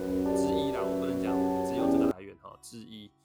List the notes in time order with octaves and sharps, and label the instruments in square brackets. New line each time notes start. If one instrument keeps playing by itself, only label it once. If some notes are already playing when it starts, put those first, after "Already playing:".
Already playing: [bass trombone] F#2 [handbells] B4
[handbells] G4 D5 A5
[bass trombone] F#2 [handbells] F#4 B4 E5
[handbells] C#4 G4 C#5 F#5 A5
[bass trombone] E2 [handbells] C#4 E4 G4 D5 G5